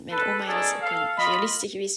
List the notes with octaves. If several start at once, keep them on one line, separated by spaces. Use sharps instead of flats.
A4 B4
B3 C#4 D#4 G#4 A4 D5
A4 F5
F4 D#5 B5